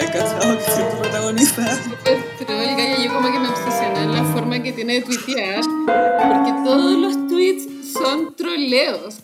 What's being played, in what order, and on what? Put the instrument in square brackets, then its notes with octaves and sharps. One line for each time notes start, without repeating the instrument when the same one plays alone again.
[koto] E4
A3
D#5
A3
A#2
C5
A#5
C5
A#4
[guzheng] C#4
C#4
G5
A#4
B4
D5
E4
G3
A#3
G5
D#3
G2
[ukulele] D#4
B4 C5 F5
C#4 F#5 A5
C#4
C5